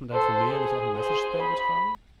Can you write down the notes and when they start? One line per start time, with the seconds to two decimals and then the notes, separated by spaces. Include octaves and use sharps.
0.12 A4 C5
0.49 G#4
0.97 G#4 C5
1.42 B5